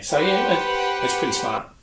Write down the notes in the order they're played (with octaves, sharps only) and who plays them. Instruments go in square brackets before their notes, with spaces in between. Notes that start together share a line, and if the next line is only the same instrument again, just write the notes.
[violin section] G4 B4 C5 F#5 G5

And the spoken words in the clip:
So, yeah, it, it's pretty smart.